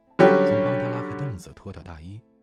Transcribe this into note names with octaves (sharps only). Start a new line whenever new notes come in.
D3 F#3 G3 C#4 F#4 G4